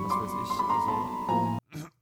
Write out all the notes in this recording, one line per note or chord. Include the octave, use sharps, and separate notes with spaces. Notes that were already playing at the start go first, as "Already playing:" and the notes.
Already playing: F#2 D#3 G3 B5 C#6
C6 D6
C6
B5
A#5 C6
A5 B5
A2 F3 A#3 G#5 A#5